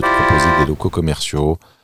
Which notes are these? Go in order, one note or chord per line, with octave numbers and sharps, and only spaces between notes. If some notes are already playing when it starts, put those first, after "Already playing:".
E4 F4 G4 C5 D5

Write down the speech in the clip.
te proposer des locaux commerciaux,